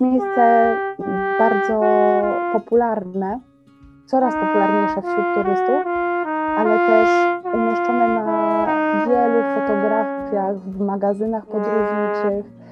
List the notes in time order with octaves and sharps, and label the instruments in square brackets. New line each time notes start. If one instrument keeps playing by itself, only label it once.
[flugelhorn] G4
G4
F#4
F4
D#4
F4
F#4
F4
D#4
F4
F4
E4
D#4
C#4
G#3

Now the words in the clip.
miejsce bardzo popularne, coraz popularniejsze wśród turystów, ale też umieszczone na wielu fotografiach w magazynach podróżniczych.